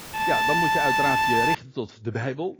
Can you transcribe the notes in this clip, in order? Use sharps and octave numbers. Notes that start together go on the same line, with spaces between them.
A5